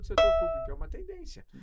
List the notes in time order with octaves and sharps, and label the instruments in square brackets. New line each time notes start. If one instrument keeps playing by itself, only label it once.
[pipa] E5